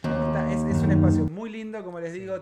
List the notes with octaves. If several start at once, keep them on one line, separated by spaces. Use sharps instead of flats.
D#2
F#2 D#3